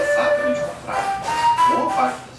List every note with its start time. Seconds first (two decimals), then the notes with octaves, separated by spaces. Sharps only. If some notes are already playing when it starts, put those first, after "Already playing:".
Already playing: D5
0.94 G5
1.26 A#5
1.58 B5
1.89 G5